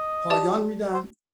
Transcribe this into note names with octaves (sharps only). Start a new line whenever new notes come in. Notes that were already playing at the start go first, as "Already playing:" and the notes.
Already playing: D#5
G4 D5 A5
C5